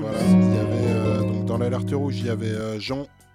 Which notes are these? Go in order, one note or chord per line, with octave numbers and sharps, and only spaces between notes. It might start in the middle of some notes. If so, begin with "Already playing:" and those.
C5
G#2 F#3 C#5
C5
C#5
C5
A4
C5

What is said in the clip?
Voilà, il y avait euh, donc dans l'alerte rouge, il y avait Jean,